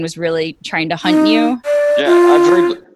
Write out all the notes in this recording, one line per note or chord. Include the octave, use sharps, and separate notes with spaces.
D#4
D5
F4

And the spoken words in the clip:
was really trying to hunt you? Yeah, I've heard